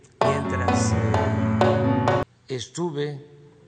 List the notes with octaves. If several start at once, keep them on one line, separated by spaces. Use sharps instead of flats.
F#2 A3
F#2
A2 B3
E2
F#2
A2 A3
A2
C#3 F#3
B2
C#3 F#3